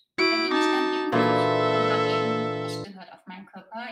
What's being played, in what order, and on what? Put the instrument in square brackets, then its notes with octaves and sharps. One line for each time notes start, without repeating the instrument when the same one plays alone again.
[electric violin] E4 D7 [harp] F#4
[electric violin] D#4 A5 [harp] D6
[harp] A#2 E3 D4 [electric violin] A4 E5